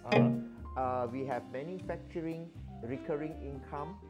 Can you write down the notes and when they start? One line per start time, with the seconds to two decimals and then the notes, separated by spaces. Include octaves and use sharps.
0.12 D#2 G#3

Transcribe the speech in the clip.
Uh huh. Uh, we have manufacturing, recurring income.